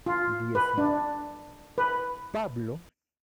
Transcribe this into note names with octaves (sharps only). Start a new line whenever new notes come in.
F4
B4
D4
B4